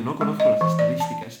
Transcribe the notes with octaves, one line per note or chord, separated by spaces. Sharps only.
G#3
D#5
E3
D5
A5